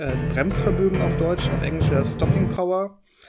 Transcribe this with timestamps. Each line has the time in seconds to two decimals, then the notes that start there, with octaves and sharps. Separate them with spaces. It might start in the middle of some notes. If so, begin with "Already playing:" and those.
0.06 F1 E2 D3
0.50 F1 E2 D3
0.94 F1 E2 D3
1.37 F1 E2 D3
1.80 G2 D3 F3 A#3
2.23 G2 D3 F3 A#3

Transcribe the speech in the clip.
äh, Bremsvermögen auf Deutsch, auf Englisch wäre Stopping Power